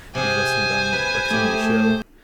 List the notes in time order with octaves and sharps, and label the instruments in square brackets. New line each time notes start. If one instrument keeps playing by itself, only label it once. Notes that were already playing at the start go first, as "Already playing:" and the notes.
[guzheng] C3 G#4 [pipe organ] C5 [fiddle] G#5
[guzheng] B4
[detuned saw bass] A3 [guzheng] G4 G#4